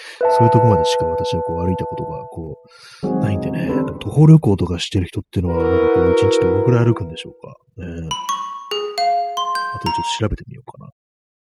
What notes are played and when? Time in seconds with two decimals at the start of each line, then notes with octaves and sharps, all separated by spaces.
0.21 B4 E5 A5
3.03 D#3 F#3 G#3 C4 F#4 G#4
3.22 D#4
3.43 C#3
3.67 C4 D4 G4 A4 B4 C5
5.49 E4 F#4 A#4 B4
8.11 B5
8.29 C#6
8.71 G#4
8.98 F5
9.37 C6
9.55 G6
9.86 A#5